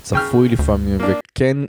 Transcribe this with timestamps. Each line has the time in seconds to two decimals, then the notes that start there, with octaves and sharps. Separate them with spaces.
0.13 C#3 G5 F6
0.59 D2
1.00 A#3 D4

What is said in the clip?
צפוי לפעמים, וכן,